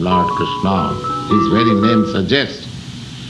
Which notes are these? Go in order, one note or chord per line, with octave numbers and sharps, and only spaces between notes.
G#4 B5
D4 C#6
D4
B4
E6
F#4
E6
D4
E4 D6
E4
D6
B4
E6
B4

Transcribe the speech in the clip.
Lord Krishna, his very name suggests